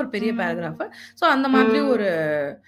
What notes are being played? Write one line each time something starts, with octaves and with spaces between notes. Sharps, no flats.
A#3
A3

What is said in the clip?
ஒரு பெரிய பேராகிராஃபை ஸோ அந்த மாதிரி ஒரு